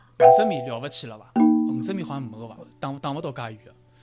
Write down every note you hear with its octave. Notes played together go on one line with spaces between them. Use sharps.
B4 E5 F#5 G5
A#3 D#4